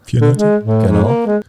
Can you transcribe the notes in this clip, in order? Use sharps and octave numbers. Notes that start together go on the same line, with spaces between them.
D3
G#3
A2
G#2
A#3
G#3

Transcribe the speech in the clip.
94? Genau.